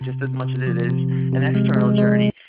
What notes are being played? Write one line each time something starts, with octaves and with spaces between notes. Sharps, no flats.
C3
C3
C3
F3
C3
C3
C3
G#3
G#3
G#3